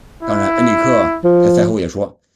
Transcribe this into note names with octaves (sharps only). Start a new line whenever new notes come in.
E4
F3